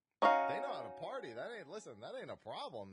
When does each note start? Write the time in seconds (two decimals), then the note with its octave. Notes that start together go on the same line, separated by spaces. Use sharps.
0.22 C#4 D#4 F#4 F5